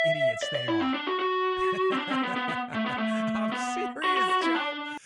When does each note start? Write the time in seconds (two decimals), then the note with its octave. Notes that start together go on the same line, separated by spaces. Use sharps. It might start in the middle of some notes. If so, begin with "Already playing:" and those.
Already playing: E5
0.42 D5
0.55 D5
0.68 E4
0.81 C4
0.94 D4
1.07 F#4
1.19 F#4
1.92 C4
1.97 D4
2.10 C4
2.23 B3
2.36 B3
2.49 B3
2.74 A3
2.86 B3
2.98 A3
3.52 B3
4.04 F#4
4.17 F#4
4.29 F#4
4.42 E4
4.55 D4